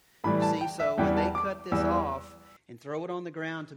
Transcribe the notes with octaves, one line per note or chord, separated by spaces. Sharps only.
A2 E3 G3 B5
A5
G5
E5
E2 E3 G3 G5
A5
D6
E2 E3 G3 E6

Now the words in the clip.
You see, so when they cut this off and throw it on the ground to